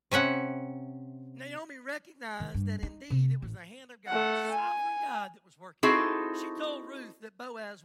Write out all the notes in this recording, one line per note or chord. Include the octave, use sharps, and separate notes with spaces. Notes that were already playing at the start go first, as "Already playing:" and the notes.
C3 C#4 E5 F#5
D#3
G2
D#4
C3
A1
A3 F#5
G#5
C4 D#4 E4 F#4 G#4 A4